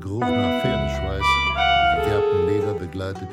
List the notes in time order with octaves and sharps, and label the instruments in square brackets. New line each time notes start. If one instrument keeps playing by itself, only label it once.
[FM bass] B3 [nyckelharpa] E4 F#5
[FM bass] C#2
[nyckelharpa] B5 D6
F5 F#5
G#4 A4